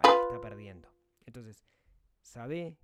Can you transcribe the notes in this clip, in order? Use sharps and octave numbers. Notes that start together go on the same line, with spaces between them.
F4 B4